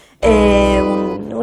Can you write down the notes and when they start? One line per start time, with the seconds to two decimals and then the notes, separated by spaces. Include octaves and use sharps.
0.23 B1 F2 D#4 B4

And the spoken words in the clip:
eh,